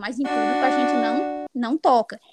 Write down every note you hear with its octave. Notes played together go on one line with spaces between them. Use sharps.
D4 F#4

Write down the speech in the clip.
Mas em público a gente não não toca.